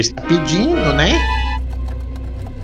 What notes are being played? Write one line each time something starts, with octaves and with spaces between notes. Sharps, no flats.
C4 D#4
D3 D#3 D#5 E5 F#5
G#5 A5 B5